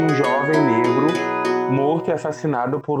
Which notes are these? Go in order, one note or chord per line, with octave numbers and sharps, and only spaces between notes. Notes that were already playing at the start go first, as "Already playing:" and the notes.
Already playing: C#3 G#3 F#4
G#4
B3 C#5
F#3 E4
B2 G#4
B4
F#3 G#4
B3 F#4